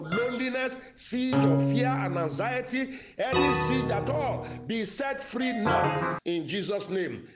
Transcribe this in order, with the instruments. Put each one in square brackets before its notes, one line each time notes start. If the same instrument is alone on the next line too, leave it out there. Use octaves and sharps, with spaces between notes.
[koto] F5
C#3
[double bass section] B1 D#3 [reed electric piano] E2 [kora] B3 F#4 [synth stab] A5 B5 D#6
[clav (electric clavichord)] D#5 F5
F2 D3 F#3 E4
D#4 G#4 C5 F5
E3 F3 C4 E4